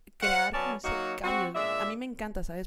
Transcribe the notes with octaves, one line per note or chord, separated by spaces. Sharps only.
C5 F5 F#5
F#3 B3 C#4 D5 A5
F#3 A#3 D#4 F#4
C4 F#4
A#2 G#3 D4 E5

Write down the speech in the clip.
crear como ese cambio. A mí me encanta, ¿sabes?